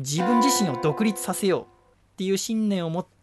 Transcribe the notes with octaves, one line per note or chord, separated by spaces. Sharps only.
B3 C4 F4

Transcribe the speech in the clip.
自分自身を独立させようっていう信念を持っ